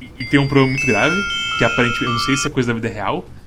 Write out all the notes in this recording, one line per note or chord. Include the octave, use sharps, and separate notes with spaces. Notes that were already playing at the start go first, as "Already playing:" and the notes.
C7
C#7
E7
F6
G7
E6
D#7
D6
D#7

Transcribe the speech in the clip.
E, e tem um problema muito grave, que aparentemente, eu não sei se é coisa da vida real,